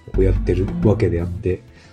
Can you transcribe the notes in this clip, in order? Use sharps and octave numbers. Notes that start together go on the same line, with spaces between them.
G1
A2
F3
A2
F2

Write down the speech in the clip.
をやってるわけであって、